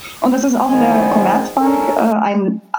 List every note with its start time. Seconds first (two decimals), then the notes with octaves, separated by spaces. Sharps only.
0.68 E2 D#3 F3 G#3 B3 G#5
1.59 C#4 D4 A4 A#4